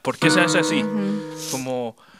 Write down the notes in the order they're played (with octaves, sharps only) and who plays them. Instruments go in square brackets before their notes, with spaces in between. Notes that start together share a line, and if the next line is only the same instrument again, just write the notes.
[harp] D#3 D#4 B4 D5